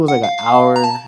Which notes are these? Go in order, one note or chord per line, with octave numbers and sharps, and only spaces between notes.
F#5
F5
F5
A#5
A5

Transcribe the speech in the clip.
was like an hour